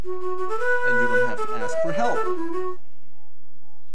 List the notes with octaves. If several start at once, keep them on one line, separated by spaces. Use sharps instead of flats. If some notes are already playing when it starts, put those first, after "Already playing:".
F#4
F#4
F#4
A4
B4
A4
A4
B4
E5
D5
B4
A4
F#4
E4
F#4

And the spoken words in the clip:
and you don't have to ask for help.